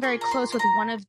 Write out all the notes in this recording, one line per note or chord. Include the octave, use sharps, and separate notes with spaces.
A#3 F4 G#4 C#6
A#5
C6
C6
A#5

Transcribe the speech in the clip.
very close with one of